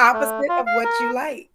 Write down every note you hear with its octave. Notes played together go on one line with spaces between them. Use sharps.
A3
F4
F5
A#4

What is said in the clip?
opposite of what you like.